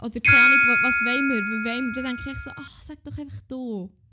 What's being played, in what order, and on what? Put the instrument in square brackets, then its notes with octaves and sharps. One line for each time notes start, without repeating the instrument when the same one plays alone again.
[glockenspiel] F6 G#6 C7 C#7 D#7